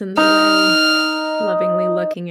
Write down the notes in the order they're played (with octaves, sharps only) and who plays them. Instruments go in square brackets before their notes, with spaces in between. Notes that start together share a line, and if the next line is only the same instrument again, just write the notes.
[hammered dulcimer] D#4 [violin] F6